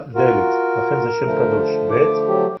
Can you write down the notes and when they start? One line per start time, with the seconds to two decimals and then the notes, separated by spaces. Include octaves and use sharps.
0.15 F4 F#4 A#4
1.25 D3 F3 A3
1.91 D6
2.28 F#3 G4